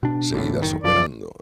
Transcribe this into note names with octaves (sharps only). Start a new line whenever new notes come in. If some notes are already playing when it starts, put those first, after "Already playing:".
B2 D4
A1 E2 A2
F#1 D#3
F#2 F3 D5